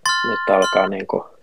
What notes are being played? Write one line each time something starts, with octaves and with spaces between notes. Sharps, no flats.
C6 F6 A6
C6 F6